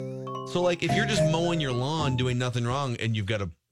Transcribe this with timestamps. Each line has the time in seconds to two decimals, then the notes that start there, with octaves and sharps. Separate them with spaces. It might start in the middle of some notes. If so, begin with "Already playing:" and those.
Already playing: C3 G3 C4
0.27 C#6
0.35 C6
0.62 G#5
0.89 C#2 C#3 G3 F5
1.17 D#5
1.44 C5
1.70 G4
1.98 G1 F2 C3 D#4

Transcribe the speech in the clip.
so, like, if you're just mowing your lawn, doing nothing wrong, and you've got a